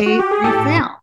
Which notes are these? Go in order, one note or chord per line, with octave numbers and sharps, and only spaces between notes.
F#4
G4
G#4
A2 G4 A4
A2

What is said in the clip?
they they fail.